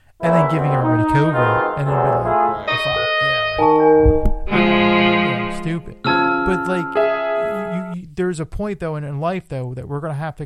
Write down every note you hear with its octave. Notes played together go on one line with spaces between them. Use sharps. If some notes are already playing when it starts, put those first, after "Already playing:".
E2 A#2 E3 C#4 E4
A#1 F2 B2 B3 C4
D#4
B2 D#3 G#3 B3 C4 F4
E2 C3 F#3 G#3 C4 A4
A3 E4 F4 G#4
D#5 C#6
A4 B4 C5
D#3 G#5 A5 C#6
A#4 C#5 G#5
F3 G#3
C#3 F3 A5 E6 F6 G#6
G#4 E5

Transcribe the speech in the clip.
and then giving everybody COVID and then be like right. oh, fuck? You know like I, I, am you know stupid. But like you, you, there's a point though in, in life though that we're gonna have to